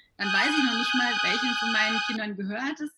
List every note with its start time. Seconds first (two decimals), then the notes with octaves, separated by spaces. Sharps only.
0.20 G#5 D#6 F#6 G6